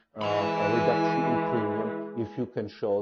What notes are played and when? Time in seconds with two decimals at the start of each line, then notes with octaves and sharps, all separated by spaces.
0.21 E3 G#3 G#5 B5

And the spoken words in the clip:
uh, a reduction in premium if you can show